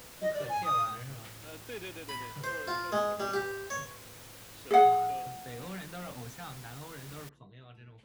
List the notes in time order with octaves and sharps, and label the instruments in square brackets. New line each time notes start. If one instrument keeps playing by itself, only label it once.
[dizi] D#5
D5
G#5
D#6
[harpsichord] B5
C5
F4
G#3
G3
G4
C#5
[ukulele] G#4 F#5